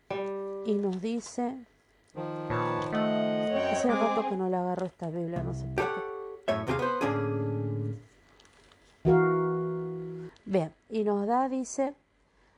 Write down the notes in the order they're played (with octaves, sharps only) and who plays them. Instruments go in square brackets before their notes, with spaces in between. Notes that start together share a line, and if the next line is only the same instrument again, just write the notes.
[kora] G3
[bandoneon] D#3 F3
[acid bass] A#2 [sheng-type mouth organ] B4 C#5 A5
[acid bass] A3 [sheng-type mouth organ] D#5 F#5
[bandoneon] F#2 C4 [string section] C#5 G5
[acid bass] G#3 [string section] C4 G#4 [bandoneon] D6
[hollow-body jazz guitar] C2
G4 A4 B4 C#5 F#5
F#2 A2 C#5 E5
D#2 C3 A#3 G4 G#4 F5
B3 C5
A2 D3 A#3 C#4 D4 G#4
[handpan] E3 F#4 A#4 F5